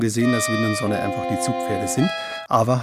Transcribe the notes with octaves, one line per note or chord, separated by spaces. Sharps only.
D#5 D6
C4 F4
E5 G#5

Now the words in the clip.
gesehen, dass Wind und Sonne einfach die Zugpferde sind, aber